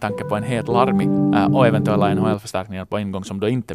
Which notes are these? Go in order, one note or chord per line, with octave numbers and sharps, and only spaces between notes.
F#3 B4
D3
A3
D3
G3 G4
G3
D3 D4
D3
A3
C#3
C#3
F#3
F#3
F#3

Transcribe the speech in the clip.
tanke på en het larmi uh, och eventuella NHL-förstärkningar på en gång som då inte